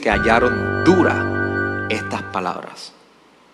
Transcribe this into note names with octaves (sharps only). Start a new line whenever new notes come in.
G1 D2 G2 G4 F#6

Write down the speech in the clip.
que hallaron dura estas palabras.